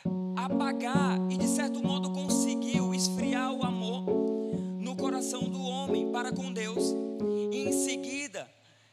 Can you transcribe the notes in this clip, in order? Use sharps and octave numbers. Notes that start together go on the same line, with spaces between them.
F#3
A#3 C#4
F#3
A#3 C#4
F#3
A#3 C#4
F#3
A#3 C#4
F#3
A3 C#4 F#4 A4
F#3
A3 C#4 F#4 A4
F#3
A3 C#4 F#4 A4
F#3
A3 C#4 F#4 A4
G#3
C#4 F#4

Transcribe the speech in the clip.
apagar e de certo modo conseguiu esfriar o amor no coração do homem para com Deus. E em seguida,